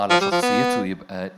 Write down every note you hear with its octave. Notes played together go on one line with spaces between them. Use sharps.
F3
G3
F3
B3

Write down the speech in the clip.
على شخصيته يبقى